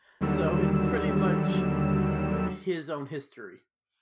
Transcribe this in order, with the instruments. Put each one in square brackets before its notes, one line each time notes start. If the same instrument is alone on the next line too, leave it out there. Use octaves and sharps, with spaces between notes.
[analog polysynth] D#2 D3 D#3 F#3 G3 E6